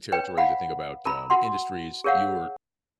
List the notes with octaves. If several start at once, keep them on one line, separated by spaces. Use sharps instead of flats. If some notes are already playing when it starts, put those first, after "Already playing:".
B4 C#5 G5
F5 F#5 B5
A#4 A#5 B5
F#4 F#5 C6
G#4 A#4 C#5 F5 F#5